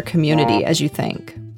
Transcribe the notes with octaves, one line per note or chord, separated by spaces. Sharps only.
A#2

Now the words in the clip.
community as you think.